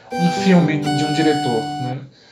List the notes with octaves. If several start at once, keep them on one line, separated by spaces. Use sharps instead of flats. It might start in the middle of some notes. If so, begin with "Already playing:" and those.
B3 G5
G3
D3
D3 F#5